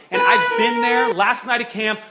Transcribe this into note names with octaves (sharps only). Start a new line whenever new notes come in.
B4
A#4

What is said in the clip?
And I've been there last night at camp.